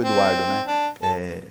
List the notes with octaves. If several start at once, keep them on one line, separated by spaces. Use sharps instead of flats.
C4
D4
A4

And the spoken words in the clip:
o Eduardo, né? É,